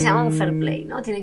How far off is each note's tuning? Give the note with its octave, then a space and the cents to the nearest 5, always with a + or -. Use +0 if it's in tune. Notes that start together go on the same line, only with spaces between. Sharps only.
D#3 +15